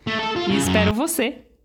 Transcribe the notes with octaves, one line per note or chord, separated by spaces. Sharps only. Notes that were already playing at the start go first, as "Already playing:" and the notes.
A3
A4
F4
C#3
F#2